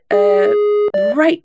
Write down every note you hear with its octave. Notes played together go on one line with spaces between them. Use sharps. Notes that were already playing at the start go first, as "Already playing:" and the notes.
G#4
D5